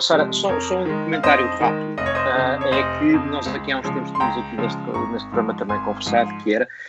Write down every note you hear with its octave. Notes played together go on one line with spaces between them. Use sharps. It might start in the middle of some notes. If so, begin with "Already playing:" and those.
Already playing: C5
C3 F3 G#3
F2 A#4 C#5
D#3 G#3
F5
F2 C5 D#5
D#3 G#3
F1 D#5
C#5
C5 D#5
F2 C#3
C#5
F1 C5 D#5
F2 C#3
C#2
C#3 F3 G#3
C6
C#2 G5 A#5
C#3 F3 G#3
G#1 A#5 C#6
G#2 F3 G#3
G#1 G#5 C6
G#2 F3 G#3